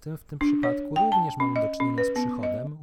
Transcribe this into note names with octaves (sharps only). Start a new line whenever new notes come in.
D4
C#5
G5
A5
C#4
D#5
C#4
B4
B3
D#5